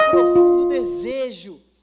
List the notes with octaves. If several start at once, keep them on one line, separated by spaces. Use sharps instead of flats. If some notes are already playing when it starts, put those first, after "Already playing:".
Already playing: D#5
F4
F4